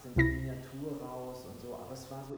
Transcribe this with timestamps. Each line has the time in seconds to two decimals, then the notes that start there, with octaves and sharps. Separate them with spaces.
0.16 C#2 C3 E4 A#6